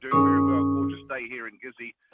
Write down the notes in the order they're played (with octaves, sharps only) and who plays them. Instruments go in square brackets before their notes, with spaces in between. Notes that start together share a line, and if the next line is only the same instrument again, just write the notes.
[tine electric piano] G2 D#3 C#4 G#4 C#6 D#6